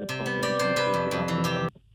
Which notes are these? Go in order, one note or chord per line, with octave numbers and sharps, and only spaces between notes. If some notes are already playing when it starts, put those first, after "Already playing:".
Already playing: G3
C3
B3
G3 D5
C3 C5
C3 B4
F2
F2
E3
C3 G4